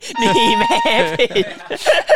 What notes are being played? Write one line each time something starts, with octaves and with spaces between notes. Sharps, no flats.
A#5